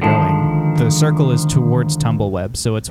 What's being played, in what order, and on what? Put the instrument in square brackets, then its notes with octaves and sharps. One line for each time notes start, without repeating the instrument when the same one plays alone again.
[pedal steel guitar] D3 D#3 F3 G#3 A5